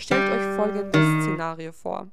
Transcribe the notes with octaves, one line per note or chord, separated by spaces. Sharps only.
G3
D#3